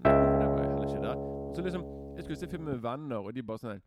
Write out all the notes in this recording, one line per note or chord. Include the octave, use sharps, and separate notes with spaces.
C#2 E5 G5